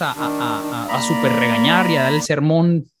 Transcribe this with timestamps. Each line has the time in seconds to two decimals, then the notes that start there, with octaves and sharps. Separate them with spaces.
0.17 D#3 D4
0.89 A#3 D5 A#5 B5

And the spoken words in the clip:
a, a, a, super regañar y a dar el sermón,